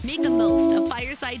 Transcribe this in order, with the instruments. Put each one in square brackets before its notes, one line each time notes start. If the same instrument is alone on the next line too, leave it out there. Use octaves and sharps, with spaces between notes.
[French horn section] C#4 E4